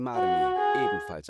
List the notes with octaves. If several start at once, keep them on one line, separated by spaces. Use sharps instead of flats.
F#4
G#4